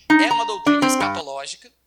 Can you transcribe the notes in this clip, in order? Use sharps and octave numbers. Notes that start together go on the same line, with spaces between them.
D#4
A#5
D4
C4
G2